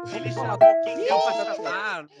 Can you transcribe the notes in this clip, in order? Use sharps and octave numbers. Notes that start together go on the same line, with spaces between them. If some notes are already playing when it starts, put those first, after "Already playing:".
Already playing: F4
E4
A#4
E4 E5 G5
A#4
A4 G5 A#5
E4
A4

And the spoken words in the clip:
Ele Vamos falar. chamou quem deu pra chamar.